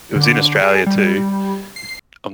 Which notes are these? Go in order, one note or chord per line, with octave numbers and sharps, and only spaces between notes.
D3
G#4
G3
C7